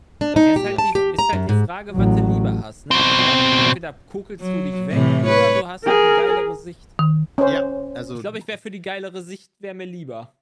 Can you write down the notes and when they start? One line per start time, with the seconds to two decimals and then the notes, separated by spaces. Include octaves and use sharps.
0.21 D4
0.36 D#4
0.56 G4
0.78 A5
0.95 G4
1.19 A#5
1.33 F#2
1.49 G#2
1.92 A1 F#3
2.91 B2 C4
4.40 F#3
4.91 A2 C3 E3
5.26 B4 C#5
5.85 G#4 A#4
6.99 D#3
7.38 C#4 C5